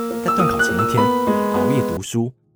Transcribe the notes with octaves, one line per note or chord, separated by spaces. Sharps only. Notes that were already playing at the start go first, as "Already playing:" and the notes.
Already playing: A#3 E6
A#3
E6
A#3 D#6
F#6
A#3
E6
B3 B5
G#3
B3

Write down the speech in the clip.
在段考前一天熬夜读书，